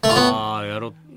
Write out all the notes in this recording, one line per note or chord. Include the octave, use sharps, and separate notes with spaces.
A3
F4
B3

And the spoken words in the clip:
ああ、やろ